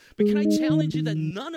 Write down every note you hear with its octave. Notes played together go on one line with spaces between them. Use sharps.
G#3
D#4
D#3
D#3